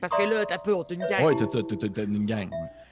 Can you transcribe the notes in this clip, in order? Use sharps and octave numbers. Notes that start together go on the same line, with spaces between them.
D5 E5 A#5 C6 C#6 D#6
B4 C#5 E5
E4 G4 A5
E5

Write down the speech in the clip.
parce que là, t'as peu, t'as une gang. Ouais, t'as- t'as t'as- t'as une gang. ouais.